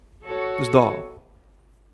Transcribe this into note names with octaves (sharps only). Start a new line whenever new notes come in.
F#4 A4 C#5